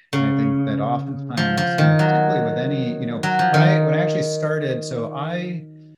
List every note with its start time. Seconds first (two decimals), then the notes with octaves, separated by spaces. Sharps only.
0.13 C#3
1.37 F3
1.57 F3
1.78 D#3
1.99 F#3
3.23 F#3
3.39 F3
3.54 D#3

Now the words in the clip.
And I think that oftentimes, you know, particularly with any, you know, when I when I actually started, so I